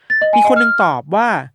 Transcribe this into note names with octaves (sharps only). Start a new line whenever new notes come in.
A6
D#5
G#5
D#5
F6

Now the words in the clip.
มีคนหนึงตอบว่า